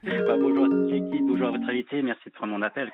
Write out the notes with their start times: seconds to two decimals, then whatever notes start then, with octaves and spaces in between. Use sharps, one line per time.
0.10 F#3 A#4
0.18 G#4
0.26 C#4 A#4
0.41 F#4
0.51 C#4
0.57 F#4
0.71 F#3 G#4
0.92 F#3
1.12 C#4
1.32 F#3
1.53 A#3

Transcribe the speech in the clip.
bah, bonjour à toute l'équipe, bonjour à votre invité, merci de prendre mon appel.